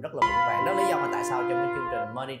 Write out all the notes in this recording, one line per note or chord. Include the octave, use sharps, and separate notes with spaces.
F4 B5